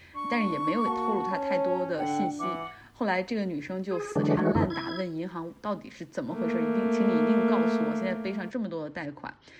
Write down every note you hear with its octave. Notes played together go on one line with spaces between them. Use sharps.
D4 C#6
A#3 F#4 A5
C#4 C#5
D3 D4 F#5 G5
E3 F#5 D6
G#4
D3 E3 F#3 G#3 D4
E3 F#3 G#3 A3 F#4
F#2 D3 E3 C4 D#4 E4
E4 G#6
A3 A#3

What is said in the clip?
但是也没有透露他太多的信息。后来这个女生就死缠烂打，问银行到底是怎么回事，一定，请你一定告诉我，现在背上这么多的贷款。